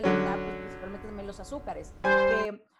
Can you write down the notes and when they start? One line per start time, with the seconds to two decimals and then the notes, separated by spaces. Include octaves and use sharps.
0.03 D3 F#3 C#4
2.04 G3 C5 G#5